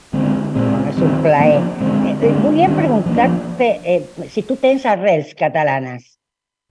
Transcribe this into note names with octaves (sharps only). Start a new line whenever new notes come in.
D3 G#3 C4
A#2 G#3 C4
D#3 G3 C4
F3 A#3 D4
D3 G#3 C4
D3 G#3 D4
D#3 G3 D4
F3 A#3 D4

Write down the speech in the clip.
no, és un plaer. Eh, Volíem preguntar-te eh, si tu tens arrels catalanes.